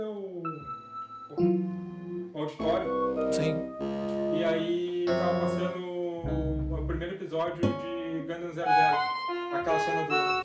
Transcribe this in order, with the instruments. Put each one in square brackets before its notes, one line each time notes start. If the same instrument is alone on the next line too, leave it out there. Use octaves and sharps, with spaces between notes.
[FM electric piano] E6
E3 F#3 F4
[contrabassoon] A1 [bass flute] E5 [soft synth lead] C#6
[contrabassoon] C2 [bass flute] B4
[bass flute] A#4 [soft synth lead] D#5
[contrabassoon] C#2 [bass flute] F4
[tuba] F#2 [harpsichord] C3 [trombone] F3 [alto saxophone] C#5
[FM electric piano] C2 C#3 D#4
[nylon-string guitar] C#4
[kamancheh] F#5 G#5
C6
F4
G#4
F#4 E6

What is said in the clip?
é o. Porra, o auditório. Sim. E aí tava passando o primeiro episódio de Gundam 00. Aquela cena do,